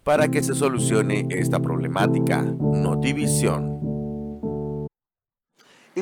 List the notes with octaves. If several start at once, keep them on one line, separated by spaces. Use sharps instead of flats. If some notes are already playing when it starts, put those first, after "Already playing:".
C3 E3 A3 C4
C3 E3 A3 C4
C3 E3 A3 C4
C3 E3 A3 C4
D2 D3 A3
D2 D3 A3
D2 D3 A3
D2 D3 A3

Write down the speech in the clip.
para que se solucione esta problemática. Notivisión. Y